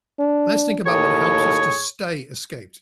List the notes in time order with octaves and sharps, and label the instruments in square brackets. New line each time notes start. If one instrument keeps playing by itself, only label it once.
[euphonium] D4
[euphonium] D#2 [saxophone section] A2 G#4 C#5